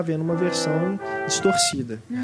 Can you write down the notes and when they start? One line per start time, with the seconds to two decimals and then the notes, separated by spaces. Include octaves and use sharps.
0.27 E3 C4 D4
0.99 A2 G4
1.40 F5